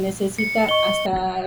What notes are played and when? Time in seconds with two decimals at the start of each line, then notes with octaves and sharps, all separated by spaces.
0.39 C#7
0.69 D#5 C#6 G7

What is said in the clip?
necesita hasta